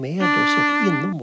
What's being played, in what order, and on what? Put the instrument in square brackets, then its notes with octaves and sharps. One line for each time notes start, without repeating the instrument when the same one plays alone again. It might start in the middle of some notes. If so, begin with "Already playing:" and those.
[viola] D4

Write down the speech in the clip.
med oss och inom